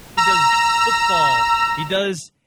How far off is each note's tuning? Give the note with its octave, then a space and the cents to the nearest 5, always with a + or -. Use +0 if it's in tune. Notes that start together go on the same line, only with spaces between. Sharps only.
A#5 +0 E6 +25